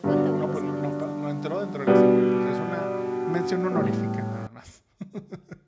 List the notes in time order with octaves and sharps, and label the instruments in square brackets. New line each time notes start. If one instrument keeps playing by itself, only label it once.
[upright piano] G2 D3 F#3 B3 D4
B2 G3 B3 D4
A2 G3 B3